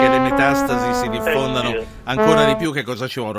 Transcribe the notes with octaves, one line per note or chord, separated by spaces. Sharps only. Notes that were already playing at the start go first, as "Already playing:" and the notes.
Already playing: C4
C#4
B3
A3
A3